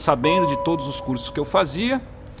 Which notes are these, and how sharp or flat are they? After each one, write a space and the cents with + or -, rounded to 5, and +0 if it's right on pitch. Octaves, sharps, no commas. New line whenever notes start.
C#5 +15 B5 +0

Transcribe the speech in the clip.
sabendo de todos os cursos que eu fazia,